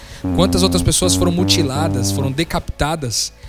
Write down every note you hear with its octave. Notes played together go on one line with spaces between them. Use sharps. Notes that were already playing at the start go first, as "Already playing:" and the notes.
F#2
F2
F#2
G2
G2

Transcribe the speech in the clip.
Quantas outras pessoas foram mutiladas, foram decapitadas,